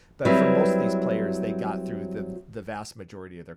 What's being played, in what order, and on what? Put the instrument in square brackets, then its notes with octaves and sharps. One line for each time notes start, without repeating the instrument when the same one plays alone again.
[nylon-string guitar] F#3 G3 C4 E4 B4